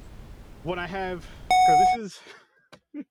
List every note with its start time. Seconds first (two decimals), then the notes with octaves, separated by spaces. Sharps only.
1.51 F#5